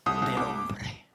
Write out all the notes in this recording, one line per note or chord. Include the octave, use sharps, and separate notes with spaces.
C2 D#6
C2
C2 D6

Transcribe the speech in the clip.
del Hombre.